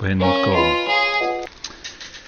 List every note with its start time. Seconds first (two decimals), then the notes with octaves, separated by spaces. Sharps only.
0.20 C#4 A#4 C#5 F5 A#5 C#6
0.54 F4 B4 D#5 G#5 B5
0.87 G#4 C#5 F5 A#5
1.21 F4 G#4 B4 D#5 F#5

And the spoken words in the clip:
hen moet komen.